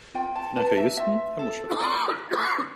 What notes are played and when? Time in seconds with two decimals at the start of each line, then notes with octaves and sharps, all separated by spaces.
0.14 F4 G5
0.35 A5
0.56 B4 A5
0.77 E5
0.97 F4 E5
1.39 A4
1.81 F4 D5